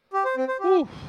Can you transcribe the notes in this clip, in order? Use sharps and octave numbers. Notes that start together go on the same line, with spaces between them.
G4
C5
C4
C5
G4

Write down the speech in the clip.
Whew,